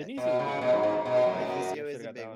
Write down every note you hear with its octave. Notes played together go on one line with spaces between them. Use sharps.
B2
C#3
B2
G#2
G#2
B2
F#2